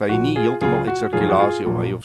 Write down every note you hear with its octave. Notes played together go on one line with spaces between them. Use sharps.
A#1 A#2 F3 F#4
F4 G#4
C#2 C#3 F#3 F4 G#4
F#4
F2 D#3 F#3 F4 G#4
F#4
F4 G#4
A#1 A#2 F#3